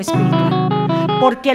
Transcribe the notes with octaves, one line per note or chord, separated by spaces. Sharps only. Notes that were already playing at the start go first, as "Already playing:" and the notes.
E4
C3 D#3 F#3 F#4
E4
F#4
G#4
E4
G#4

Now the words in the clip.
espiritual. Porque